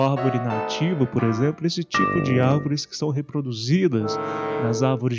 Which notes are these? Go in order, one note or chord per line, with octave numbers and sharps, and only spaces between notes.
F#4 C#5 D#5 E5
G#1 A3 D#4 A4 F#5 A5
G2 F4 G5 D6
G1 D6 A#6 E7
C#2 A2 D#3 A4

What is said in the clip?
árvore nativa, por exemplo, esse tipo de árvores que são reproduzidas nas árvores